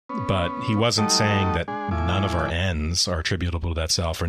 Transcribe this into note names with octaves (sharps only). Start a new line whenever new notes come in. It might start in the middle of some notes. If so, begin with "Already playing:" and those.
B3 C#4
F#3 G3 A3 D#4 A4 D#5
G#3 D4 G#4
A2 F3 E4 G#5 D6